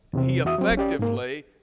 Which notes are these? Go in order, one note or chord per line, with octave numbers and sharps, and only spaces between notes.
E2 C3 C4
E2 F#4 E5 D#6
F#3 C4
C#4 G4 D5
G#2 A#3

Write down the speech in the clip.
he effectively